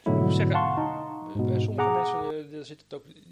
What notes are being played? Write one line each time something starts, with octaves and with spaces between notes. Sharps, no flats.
G#2 B2 D3 F#3 A3 E4
F5 F#5 A5 C6 C#6
D#4
G#2 B2
G#4 F#5 A#5 D6